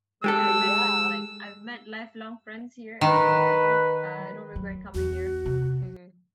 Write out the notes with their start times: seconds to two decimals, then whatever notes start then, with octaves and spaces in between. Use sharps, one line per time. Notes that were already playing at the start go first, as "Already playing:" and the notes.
0.24 G#3 G4 A4 E6
3.01 D#3 B4
4.56 F#3
4.94 E2 F#4
5.46 C3